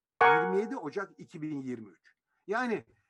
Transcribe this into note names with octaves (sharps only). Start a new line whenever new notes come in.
A#4 F#5 G#5 C#6 D6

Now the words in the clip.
27 Ocak 2023. Yani